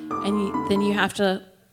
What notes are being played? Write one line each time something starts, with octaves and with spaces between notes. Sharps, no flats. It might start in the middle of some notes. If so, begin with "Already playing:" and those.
Already playing: D#2
F1 D6
C6
D3 B5
B5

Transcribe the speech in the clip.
And you, then you have to